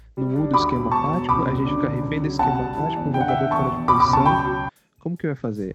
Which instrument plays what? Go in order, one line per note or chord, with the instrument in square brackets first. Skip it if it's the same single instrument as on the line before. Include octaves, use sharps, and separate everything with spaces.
[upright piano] G3
D4
D2 B5 D6
E1
E1 A5 C#6
E1
C#2 B5 D6
C#2
D3
D3
C#2
F#3
B1 F#5 A5
G3
E3
G1
D3 G5
F#5
D3 E5 G5
E2 A5 C#6
E2
B2 B5 D6
B5 D6
C#2
A5 C#6
F#3 G5 B5
F#3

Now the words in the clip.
não muda o esquema tático, a gente fica refém desse esquema tático, o jogador fora de posição. Como que vai fazer?